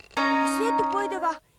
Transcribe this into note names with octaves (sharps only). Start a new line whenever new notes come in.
C#4 D#4 A#5